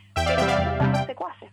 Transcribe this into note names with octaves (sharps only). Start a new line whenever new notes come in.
E2 E5 G5
D5 F5
C3 G3 E5 G5
D5 F5
E2
C3 G3
G5